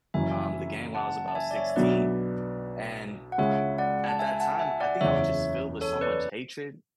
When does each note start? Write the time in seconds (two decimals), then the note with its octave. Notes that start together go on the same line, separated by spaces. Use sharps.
0.14 F#1 F#2 E3 E5 G#5
0.95 F#5 A5
1.28 A5
1.35 E5 G#5
1.51 D5
1.56 C#5 E5
1.70 E5
1.76 B1 B2 F#3 B3 D4 B4 D5
3.32 F#5
3.38 C#2 C#3 G#3 C#5 E5
3.78 D5 F#5
4.08 A5
4.19 E5 G#5
4.40 F#5 A5
4.59 E5 G#5
4.80 D5 F#5
5.01 F#1 E2 C#3 C#5 E5
5.81 A4 C#5
6.01 B4 D5